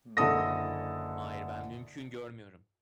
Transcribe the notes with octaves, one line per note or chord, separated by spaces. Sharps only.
F#1 D3 E4 A4 D#6 A#6